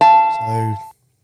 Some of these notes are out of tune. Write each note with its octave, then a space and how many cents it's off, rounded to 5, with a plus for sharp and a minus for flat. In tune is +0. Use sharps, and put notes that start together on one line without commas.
F5 -35 A5 +0